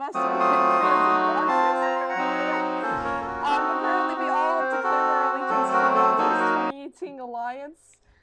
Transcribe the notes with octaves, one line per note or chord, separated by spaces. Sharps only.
F#3 A3 C4 F4 D#6
C6 D#6
F#3 A3 D#4 F#4
C4 F4 A5 C6
A#5
C6
F#5 A#5
F#3 C4 D#4
A#3 C#4 F4 A4 C5
A#4 C#5
A4
F#4 A#4
C4 D#4 F#4 A4
F#4
C4 F#4
C5
A#4
C4 F#4 A4
F#4
F#3 A3 C4 A4
A4
F#4 A#4
A4
F#3 A#3 D#4 A4
C5
F#4 A#4